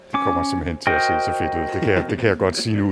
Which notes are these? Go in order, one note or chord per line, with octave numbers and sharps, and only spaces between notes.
C#4 D6
F#4 A#4 C5 D#5 G5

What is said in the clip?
Det kommer simpelthen til at se så fedt ud. Det kan jeg, det kan jeg godt sige nu.